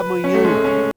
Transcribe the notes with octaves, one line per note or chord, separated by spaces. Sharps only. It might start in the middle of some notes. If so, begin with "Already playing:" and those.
Already playing: B4
C#4
A3
G#3
A3
C#4